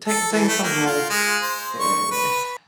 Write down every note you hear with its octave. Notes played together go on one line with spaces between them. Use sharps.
A4
E3
A3
A#3
F4
G#3
C5
C#6
B4